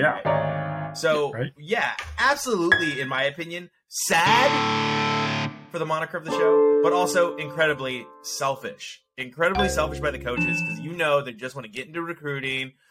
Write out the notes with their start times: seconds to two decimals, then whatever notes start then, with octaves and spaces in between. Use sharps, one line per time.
0.25 G#1 D2 D#4 C#5 D5 A#5
2.72 G#6
4.27 A2 D3 A4
6.28 D4 A4 C5
9.55 C#2 C5 F#5
10.36 E3 F3 D4 E7